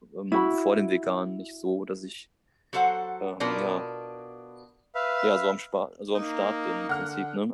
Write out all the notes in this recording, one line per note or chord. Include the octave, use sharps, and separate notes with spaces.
E4 F#4 B5
F#3 F#4 A4 C5 F#5
B2 D4 F4 A#4 B4
B4 E5 F5
A#3 D#4
D3 F#5 F6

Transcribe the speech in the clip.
ähm, vor dem Veganen nicht so, dass ich ähm, ja, ja so, am Spa so am Start bin im Prinzip. Ne?